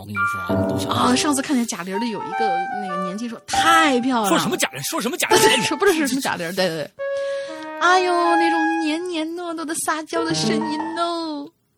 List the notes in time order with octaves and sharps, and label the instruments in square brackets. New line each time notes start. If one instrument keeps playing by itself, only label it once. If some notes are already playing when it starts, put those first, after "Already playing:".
[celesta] D6 F6 D7
[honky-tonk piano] F#1 [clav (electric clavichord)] G2 [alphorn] G3 [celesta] E5
[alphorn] G4
[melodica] A#5
A4
G5
F#5
D5
[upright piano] G5
[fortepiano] A4
[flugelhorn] C#5
D#4
G#5
[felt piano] A#4
D#3
A3
A#5
A5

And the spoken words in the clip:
我跟你说啊，你们都想啊、上次看见贾玲的有一个那个年轻说太漂亮了，说什么贾玲？说什么贾玲？说不是什么贾玲，对对对。哎呦，那种黏黏糯糯的撒娇的声音哦！